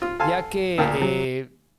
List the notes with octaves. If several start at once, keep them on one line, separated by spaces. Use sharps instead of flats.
F4
A4 F5 G#5 A5 C6
D2 A#2 A#4 F5 G5 A5
F#3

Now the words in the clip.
ya que eh,